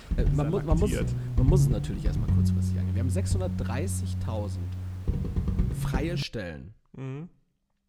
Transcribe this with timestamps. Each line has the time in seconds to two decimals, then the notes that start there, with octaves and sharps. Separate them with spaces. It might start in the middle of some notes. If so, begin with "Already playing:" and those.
0.11 D3
0.19 C#3
0.26 D3
0.71 E3
0.81 D3
0.92 C#3
1.02 B2
1.37 B2
1.48 C#3
1.71 D3
1.94 E3
2.06 D3
2.16 A2
2.28 F#2
3.31 F#2
5.08 E2
5.13 F#2
5.25 F#2
5.36 E2
5.48 F#2
5.59 B2
5.71 C#3
5.94 C#3